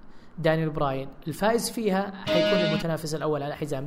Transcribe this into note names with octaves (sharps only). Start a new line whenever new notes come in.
G#3 D#4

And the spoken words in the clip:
دانيال براين الفائز فيها حيكون المتنافس الأول على حزام.